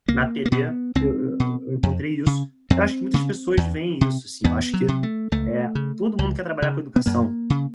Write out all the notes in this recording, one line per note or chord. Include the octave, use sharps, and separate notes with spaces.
C#2 A#3
A#3
B2 B3
C#2 C4
B2
F2
C#3
F2 C4
C#3
E2
C3
E2 B3
F#3
C3
A3
C#2 A3
C#3
C#2
C#3
B3
F#2 A#3
C#3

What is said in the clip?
na PD, eu, eu encontrei isso. Eu acho que muitas pessoas veem isso, assim. Eu acho que é, todo mundo quer trabalhar com educação,